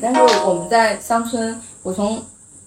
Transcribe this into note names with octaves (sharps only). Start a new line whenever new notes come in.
D#4 F#4 A#4 D#5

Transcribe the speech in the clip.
但是我们在乡村，我从